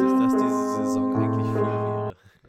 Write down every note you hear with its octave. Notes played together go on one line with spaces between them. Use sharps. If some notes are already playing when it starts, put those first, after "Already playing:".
Already playing: C4
G#3
C4
A2
G#3